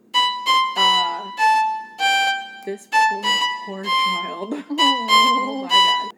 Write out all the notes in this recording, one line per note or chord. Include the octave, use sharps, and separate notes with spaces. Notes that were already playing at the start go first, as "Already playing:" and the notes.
B5
C6
B5
A5
G5
A5
B5
C6
B5
C6
B5